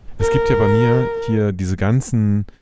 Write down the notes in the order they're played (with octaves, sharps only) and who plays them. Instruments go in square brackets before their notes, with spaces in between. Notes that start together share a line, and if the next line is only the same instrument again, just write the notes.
[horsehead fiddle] A#4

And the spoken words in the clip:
es gibt ja bei mir hier diese ganzen